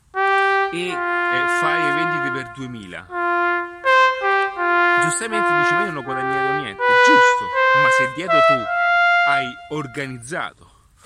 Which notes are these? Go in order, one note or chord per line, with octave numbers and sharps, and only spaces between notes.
G4
F4
F4
C5
G4
F4
F4
G4
B4
C5
E5
F5